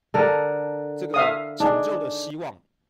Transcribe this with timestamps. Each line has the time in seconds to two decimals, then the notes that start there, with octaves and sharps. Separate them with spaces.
0.14 D3 A4 A#4
1.14 E5 F5 D#6
1.60 D4 D#4 G#4